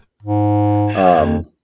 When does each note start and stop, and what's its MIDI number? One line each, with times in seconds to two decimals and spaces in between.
0.23 0.93 44
1.16 1.38 41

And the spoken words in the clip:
um,